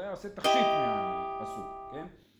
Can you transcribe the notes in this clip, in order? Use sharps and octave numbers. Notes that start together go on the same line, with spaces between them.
E4 G4 D#5